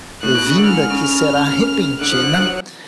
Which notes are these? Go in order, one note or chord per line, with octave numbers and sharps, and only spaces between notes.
A2 F#6
B2
C#3
D3
G#2 F6
C#3
D3 F#6
F3
D3
F3
F#3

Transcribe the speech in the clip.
vinda que será repentina.